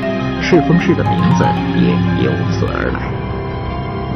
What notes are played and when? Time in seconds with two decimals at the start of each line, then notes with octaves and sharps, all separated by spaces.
0.02 G3 E5
0.19 C3
0.37 E3
0.54 C#4 F5
0.72 G3
0.80 G5
0.88 G#2
1.05 F3 G#5
1.19 F3 C6
1.31 A#5
1.39 C3 G#5
1.57 C#4 G5
1.74 F3
1.91 G#2
2.08 E3
2.25 E3
2.43 G#2